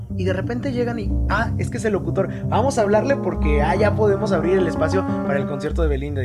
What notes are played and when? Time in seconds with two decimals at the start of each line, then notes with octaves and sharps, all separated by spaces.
0.10 G3
0.27 A#1
0.43 A#1
0.60 G3
0.77 A#1
0.94 A#1
1.10 A#1
1.27 C#2
1.44 C#2
1.60 C3
1.77 G3
1.93 C#2
2.10 C3
2.27 G3
2.43 C3
2.60 C2
2.77 G#3
2.93 A#2
3.10 G#3
3.27 G#3
3.43 G#3
3.59 C2
3.76 C2
3.92 C2
4.09 G3
4.26 C2
4.43 G3
4.59 C#4
4.76 C#4
4.92 C#4
5.08 G3
5.25 G3
5.42 G3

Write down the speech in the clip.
Y de repente llegan y, ah, es que es el locutor. Vamos a hablarle porque, ah, ya podemos abrir el espacio para el concierto de Belinda.